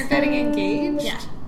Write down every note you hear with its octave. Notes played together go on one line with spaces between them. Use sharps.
D4